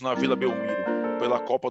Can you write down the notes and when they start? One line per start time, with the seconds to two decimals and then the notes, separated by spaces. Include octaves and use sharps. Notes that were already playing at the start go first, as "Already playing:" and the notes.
0.14 G3 C4 E4 A#4
0.42 C5
0.50 D5
0.61 D5
0.69 C5
0.86 A#3 D4 F4 A#4 C5
1.04 A4
1.22 A4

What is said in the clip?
na Vila Belmiro pela Copa